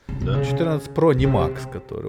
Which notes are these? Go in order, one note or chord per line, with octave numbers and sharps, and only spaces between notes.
C#3
C3
C#3
A#2
C3